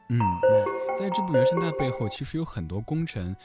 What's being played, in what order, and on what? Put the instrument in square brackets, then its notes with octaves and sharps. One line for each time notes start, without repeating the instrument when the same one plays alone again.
[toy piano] A#5
C5
G4
G5
A#5
C5
G4
G5